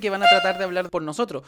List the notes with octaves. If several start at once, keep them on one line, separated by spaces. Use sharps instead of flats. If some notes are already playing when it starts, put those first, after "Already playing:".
F5